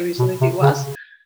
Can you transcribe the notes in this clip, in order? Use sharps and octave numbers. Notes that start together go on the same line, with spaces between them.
B2
C3
C#3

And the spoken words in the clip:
recently was,